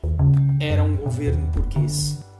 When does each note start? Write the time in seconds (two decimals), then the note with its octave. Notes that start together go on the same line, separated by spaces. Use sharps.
0.04 D#2
0.19 C#3
0.70 F#2
1.06 B2
1.27 D#2
1.56 F1
1.76 D3